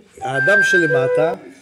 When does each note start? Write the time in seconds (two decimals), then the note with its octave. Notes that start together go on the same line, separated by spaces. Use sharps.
0.21 G5
0.33 G6
0.89 B4